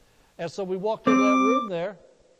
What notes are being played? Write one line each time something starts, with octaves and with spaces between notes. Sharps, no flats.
C4 D6